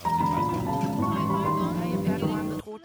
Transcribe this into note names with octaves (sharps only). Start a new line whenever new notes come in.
E1 A#5
D3 B5
A#2 B5
B1
C#3 A5
G#1
A2 C#6
A1 C6
G3 B5
D#3 C6
A#1
F3
G2
G1
D#3